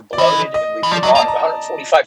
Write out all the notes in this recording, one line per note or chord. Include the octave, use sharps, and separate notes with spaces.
D5
E3 D#5
D#5
E3
F3 D5
F#3 D#5
A#3 A5
A#5